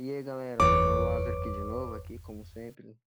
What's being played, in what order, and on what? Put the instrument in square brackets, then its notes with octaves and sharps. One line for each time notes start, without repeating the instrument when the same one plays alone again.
[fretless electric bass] F#1 E2 [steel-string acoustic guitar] B4 C#5 [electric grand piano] D6